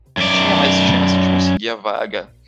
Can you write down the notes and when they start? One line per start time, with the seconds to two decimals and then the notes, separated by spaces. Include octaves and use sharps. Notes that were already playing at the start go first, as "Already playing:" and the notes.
0.17 F#2 D5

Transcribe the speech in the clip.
tinha mais chance de conseguir a vaga